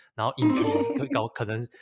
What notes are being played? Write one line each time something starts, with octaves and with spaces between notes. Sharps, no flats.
D#4
C4
D5
A4
A#4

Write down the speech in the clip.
然后影评可 高，可能